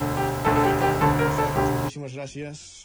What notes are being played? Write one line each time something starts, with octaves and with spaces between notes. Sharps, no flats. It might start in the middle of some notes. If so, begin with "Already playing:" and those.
Already playing: E1 D2 D3
G4
E1 D2 D3 A4
A4
G4
G4
E1 D2 D3 A4
A#4
A4
E1 D2 D3 G4